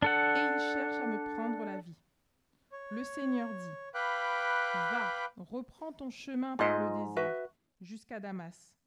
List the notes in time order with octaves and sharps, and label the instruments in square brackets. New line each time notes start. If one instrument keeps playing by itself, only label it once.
[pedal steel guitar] D4 A4 F#5
[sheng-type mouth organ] C#5
B4 F5 G5 B5 D6 F#6
[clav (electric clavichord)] G#2 [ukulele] F4 D#5
[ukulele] F#4 B4 E5